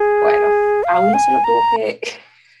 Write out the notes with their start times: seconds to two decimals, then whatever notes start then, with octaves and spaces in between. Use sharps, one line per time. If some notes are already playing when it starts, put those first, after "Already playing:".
Already playing: G#4
0.84 F5
1.14 G#5
1.44 A#5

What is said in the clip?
Bueno, a uno se lo tuvo que,